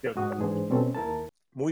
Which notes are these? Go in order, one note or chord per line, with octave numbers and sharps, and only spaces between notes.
G#2 D#4 F#4 D#6
G#2 E3 D4 G#4 C5
B2 G3 C4 C#4 A4
D#2 E4 A#4 A5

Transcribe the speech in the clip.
quiero compartir. Muy